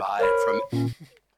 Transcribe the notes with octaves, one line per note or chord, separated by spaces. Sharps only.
A#4 C5 C#5 B5
A#2 C#4